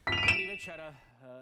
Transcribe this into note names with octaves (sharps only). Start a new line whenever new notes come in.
B6
F7
D#7
D7
E7